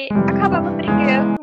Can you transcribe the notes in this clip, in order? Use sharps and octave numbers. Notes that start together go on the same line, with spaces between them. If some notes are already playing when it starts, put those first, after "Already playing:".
G#3
F2 C3 E3 G3
G2 E3
E2 C#3 E3 G#3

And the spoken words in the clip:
acabava brigando